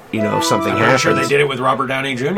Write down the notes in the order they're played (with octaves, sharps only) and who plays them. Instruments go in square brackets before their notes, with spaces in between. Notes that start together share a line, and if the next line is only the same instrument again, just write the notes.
[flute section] B4 E5
A5
E4 D6
B5
E4 D6
B4 E6
B4
E4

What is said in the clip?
You know, if something Mm-hmm. I'm happens. sure they did it with Robert Downey Jr.